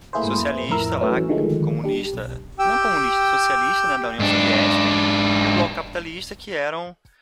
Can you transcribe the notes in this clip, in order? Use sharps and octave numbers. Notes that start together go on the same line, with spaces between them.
A3 A#3 E4 G#4 B4 C5
F2 A2 E4 A#4 E6
A2 E3 F#3 C#4
D3 D#3 F3 G#3 A3
G3 D4
B1
G4 G5 E6
G#2 D4